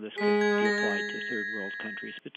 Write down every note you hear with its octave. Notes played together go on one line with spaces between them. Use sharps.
G#3 B6
G#6
A#6
G#6
A#6